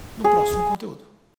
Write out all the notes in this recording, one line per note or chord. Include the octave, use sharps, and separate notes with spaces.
G#4